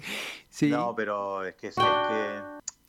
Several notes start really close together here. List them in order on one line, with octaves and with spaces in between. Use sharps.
F#4 G5 D4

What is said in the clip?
sí. No, pero es que es que